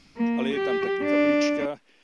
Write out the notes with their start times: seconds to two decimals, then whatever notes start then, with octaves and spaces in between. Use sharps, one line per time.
0.16 A#3
0.54 G4
1.04 D4